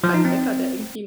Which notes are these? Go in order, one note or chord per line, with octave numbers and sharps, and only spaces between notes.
F3
D#4
C4